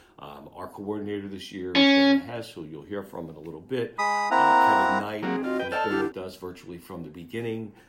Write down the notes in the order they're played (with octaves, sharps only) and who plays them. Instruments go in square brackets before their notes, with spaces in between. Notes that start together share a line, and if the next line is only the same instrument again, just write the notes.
[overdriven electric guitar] C#4
[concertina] G#3 B5 D#6
A#3 C4 E4 E5 F#5 A#5
[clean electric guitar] C3 F3 C4 [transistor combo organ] F#3 A#3 [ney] G#4
[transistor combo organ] F4 [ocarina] F#4 [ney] D#5
[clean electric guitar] B4 [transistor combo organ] G5
[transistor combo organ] A4 F6 [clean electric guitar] C5 G5 A5 [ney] D5 [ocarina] D#5
[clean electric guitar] D3 [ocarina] E4 [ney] G4